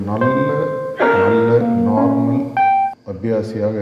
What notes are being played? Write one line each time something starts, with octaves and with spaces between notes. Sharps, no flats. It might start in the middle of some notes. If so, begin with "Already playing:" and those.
C5
A#4
A#3
C#4
G5